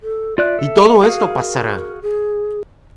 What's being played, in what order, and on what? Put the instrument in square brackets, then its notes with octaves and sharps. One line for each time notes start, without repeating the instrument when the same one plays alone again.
[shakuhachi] A4
[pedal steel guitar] F4 D5 F#6 [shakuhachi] E5
[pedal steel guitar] A4
[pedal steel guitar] F#4 G#4 F5 [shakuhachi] A#4
[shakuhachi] G#4